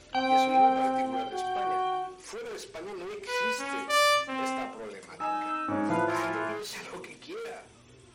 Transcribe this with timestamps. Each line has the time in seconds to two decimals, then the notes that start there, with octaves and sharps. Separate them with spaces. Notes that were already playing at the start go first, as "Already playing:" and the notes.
0.15 C4 G5
1.32 F#4
3.28 B4
3.59 C#4
3.88 D5
4.28 C4
5.20 D#4 G#5 E6
5.68 G#2 C#4
5.89 A2 F3 B4 F5
6.07 E3 F4